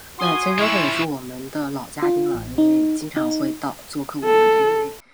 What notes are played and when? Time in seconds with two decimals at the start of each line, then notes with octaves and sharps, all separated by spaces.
0.19 F#4 G#5 C6 D#6
0.58 F3 D4 E4 C#6 E6
2.02 F4
2.35 A1
2.58 D#4
3.17 D#4
4.25 A4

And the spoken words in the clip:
那其实 Robo 也是我们的老嘉宾了，因为经常会到做客我们 AMA。